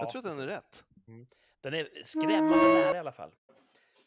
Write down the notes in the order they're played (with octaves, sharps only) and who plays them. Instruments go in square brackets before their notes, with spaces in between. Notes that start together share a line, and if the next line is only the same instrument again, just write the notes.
[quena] D#4
[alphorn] E4 [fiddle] C#5